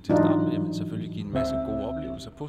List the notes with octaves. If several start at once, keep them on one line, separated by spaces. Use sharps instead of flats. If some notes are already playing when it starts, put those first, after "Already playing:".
G#2 E3 F#3 D4 D#4 F4
C#2 C4 E5